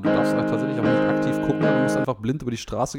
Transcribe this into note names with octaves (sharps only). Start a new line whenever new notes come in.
D#3 G#3 C4
D#3 G#3 C4
D#3 G#3 C4